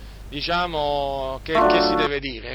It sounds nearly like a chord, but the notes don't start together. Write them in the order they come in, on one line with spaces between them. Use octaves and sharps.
A3 F4 D4 F#3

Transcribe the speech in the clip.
diciamo, che, che, si deve dire?